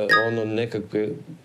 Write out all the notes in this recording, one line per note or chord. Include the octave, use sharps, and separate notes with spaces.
D#6 G#6 A#6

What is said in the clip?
ono nekakve